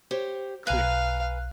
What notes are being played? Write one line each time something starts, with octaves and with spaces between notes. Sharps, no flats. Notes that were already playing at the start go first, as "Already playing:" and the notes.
G4 C5 C#5
B1 B4 F5 G#5 A#5 F#6